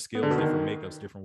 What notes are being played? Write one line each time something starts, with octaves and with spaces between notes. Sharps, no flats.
B3
D3
B2
D#3